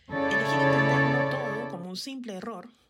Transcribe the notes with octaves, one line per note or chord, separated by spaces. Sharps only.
C#3 E4 A4 C#5 D5